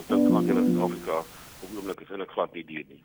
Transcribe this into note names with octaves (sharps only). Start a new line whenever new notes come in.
B3 D4
F3
B3 D4
F3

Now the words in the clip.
Ons dink aandele in Suid-Afrika op die oomblik is eintlik glad nie duur nie.